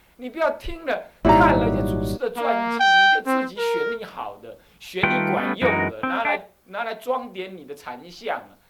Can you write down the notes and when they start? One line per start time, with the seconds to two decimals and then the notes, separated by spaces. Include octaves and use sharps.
1.25 G#1 A#2 F#3 G3 D#4 E4 A#5
2.36 A#3
2.79 G5
3.26 C4
3.57 A#4
5.03 D#3 G3 A3 F4 B4 G5
5.37 G3 A3 B3 C#4
5.62 F#2 E3 G#3 D#4 F#4 A#4
6.03 C4
6.25 D4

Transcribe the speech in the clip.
你不要听了看了这祖师的传记，你就自己选你好的，选你管用的，拿来拿来装点你的禅相啊，